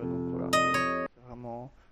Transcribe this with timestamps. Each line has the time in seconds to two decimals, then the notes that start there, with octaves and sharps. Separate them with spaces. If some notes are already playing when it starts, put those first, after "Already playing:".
Already playing: F2 C3
0.53 D#5
0.74 C#5